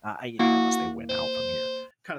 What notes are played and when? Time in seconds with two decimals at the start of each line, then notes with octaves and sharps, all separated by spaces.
0.39 A#3 E4 F#4 F5
1.09 C5